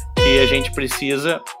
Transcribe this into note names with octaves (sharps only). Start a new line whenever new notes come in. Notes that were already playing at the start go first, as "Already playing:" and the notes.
B4